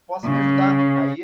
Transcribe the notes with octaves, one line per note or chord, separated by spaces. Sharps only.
C#3